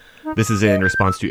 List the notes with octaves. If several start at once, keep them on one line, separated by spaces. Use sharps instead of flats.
D#4
D#6
D#5
G6
E6